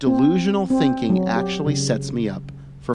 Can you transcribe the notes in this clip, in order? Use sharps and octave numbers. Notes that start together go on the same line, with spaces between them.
C4
C4
F#3
G4
C#3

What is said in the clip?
delusional thinking actually sets me up for